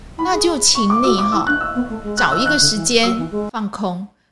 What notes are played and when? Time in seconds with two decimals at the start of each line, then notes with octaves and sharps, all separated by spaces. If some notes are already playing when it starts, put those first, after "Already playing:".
0.18 E4 B5
0.32 G#4
0.75 C#6
0.90 D6
1.04 F#4 E6
1.19 D6
1.32 E4 E6
1.47 D4 F#6
1.61 E6
1.75 B3
1.89 A3
2.03 G#3
2.17 F#6
2.32 E6
2.46 E3 F#6
2.60 D3
2.74 E3
3.03 F#3 E6
3.17 E3
3.31 G#3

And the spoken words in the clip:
那就请你哈找一个时间放空。